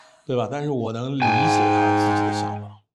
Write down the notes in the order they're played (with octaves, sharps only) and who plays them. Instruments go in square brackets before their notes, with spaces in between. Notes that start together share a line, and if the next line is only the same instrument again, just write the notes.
[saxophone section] G#2 [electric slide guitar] G5 G#5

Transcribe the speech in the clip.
对吧？但是我能理解他自己的想法。